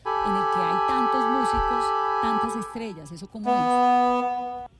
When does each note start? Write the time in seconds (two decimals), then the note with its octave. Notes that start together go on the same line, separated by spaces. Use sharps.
0.06 G4 A4 G#5 B5
3.45 B3